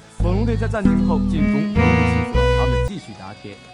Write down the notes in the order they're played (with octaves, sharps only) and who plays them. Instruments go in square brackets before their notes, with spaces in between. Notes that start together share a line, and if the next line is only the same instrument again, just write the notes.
[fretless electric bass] G#1
D#1 G3 B3
[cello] G#3
[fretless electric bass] E2 A2 [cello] A#3 B3
[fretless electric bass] B1 [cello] B4